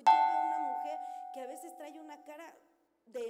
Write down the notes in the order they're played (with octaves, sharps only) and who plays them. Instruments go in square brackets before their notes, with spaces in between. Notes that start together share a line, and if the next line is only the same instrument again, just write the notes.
[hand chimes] F#5 G5 [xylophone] A5